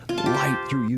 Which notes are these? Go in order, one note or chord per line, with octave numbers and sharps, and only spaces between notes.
F4
A5
G4
C5